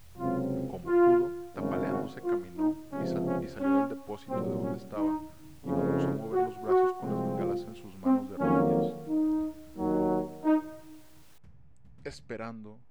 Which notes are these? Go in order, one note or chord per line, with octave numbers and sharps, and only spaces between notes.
C#2 C3 F#3 C4 F4
F4
G#1 F#2 C#3
F#4
F4
D#4
C#2 C3 F3 C#4
C#4
C#4
C2 A#2 F#3 C4
C#4
D#4
F#1 F2 C#3
F#4
F#4
C2 C3 F3 G#3 C4
F4
C4
F2 D#3 F#3 A#3 C#4
D#4
D#2 D#3 F#3
D#4